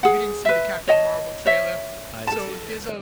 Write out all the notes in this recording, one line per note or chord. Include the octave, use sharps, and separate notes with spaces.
G#4 F#5
B4 E5
C#5 D#5 F#5 A5
C#5 E5
A4 A5